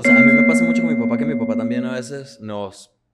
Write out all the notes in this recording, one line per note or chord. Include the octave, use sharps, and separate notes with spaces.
A#3 B3 C#5 C7